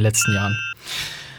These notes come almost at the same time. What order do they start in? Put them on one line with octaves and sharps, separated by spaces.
F7 E7 F6 G6